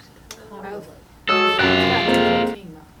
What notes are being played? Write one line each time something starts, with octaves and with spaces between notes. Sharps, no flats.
F#3 G#3 A4 C#5 D#6 E6
F#2 F4 G4 F#6
F2 G#3 A#3 C4